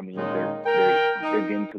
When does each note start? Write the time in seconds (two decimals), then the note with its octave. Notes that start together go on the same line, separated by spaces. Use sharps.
0.16 A#2 D#3 G#3 C#4 D#4 F4
0.66 A#4 G5
1.21 D#4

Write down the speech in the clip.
mean, they're they're they're getting to